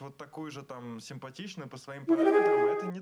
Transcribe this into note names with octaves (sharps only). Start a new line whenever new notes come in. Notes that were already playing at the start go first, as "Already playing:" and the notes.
E4
D#5
G4
G#4